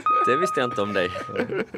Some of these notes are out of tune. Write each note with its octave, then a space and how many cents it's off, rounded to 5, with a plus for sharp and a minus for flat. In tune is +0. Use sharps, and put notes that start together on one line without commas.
D#6 +5